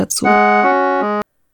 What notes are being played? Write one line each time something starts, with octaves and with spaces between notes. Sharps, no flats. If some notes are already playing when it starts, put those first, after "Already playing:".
G#3 F#5
C#4 F#4
G#3